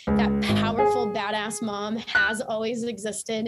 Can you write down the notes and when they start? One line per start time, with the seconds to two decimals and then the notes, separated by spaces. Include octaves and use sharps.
0.07 C#2
0.49 G#1
0.79 G#4
2.15 F#6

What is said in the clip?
that powerful, badass mom has always existed.